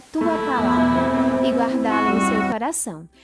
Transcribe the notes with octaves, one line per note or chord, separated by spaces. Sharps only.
A3 E4
A3
E2
B2
C4
C4
C4
C4
E4
E4 F#4
G3
F#4
E4